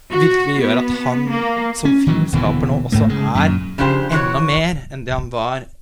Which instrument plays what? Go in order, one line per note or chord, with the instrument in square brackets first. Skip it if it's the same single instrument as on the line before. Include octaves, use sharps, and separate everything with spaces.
[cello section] F#4
B3
A#3
[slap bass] C#4
D#3 E3 F#3
D#1 B2 D3 E3
G#1 G#2 A3 A#3
C#3 G#3
F#2 A#2
[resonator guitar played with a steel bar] C#3 F3 D4 G4 C5
E3 F#4 C#5